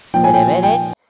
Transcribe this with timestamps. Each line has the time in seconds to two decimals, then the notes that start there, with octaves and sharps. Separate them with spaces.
0.14 A#2 F3 G5
0.24 G#5
0.34 G5
0.63 G5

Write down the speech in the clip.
bereberes